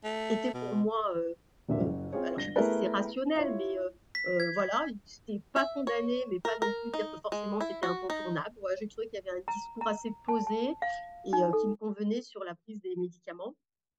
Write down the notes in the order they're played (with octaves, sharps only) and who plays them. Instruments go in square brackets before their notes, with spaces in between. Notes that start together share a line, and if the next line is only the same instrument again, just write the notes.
[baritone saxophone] A3
B2
[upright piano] D#1 G2 A#2 D3 F#3 E5
F#1
C4 F4 G#4 C#5
G1 A#6 G7
A3 B3 E4 G#4 A#4 B4
E4 F4 C#5
[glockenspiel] B6
G#6
[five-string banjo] E5
C#5
A#4
A#4
D#4
G#3
E4
F#4
D#4
[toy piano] A#5
A#5
A5
A5
F5
D#4
A4